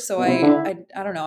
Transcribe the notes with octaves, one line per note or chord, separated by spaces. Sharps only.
B2
C3 E4
D3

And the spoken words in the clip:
So I, I i don't know.